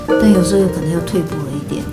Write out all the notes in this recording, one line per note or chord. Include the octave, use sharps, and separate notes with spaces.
D#4 A#4 C5